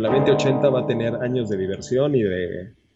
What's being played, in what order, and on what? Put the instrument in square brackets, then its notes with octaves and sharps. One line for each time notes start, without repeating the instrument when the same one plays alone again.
[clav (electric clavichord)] D3 G#3 B3 C4 D#4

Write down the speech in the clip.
la 2080 va a tener años de diversión y de,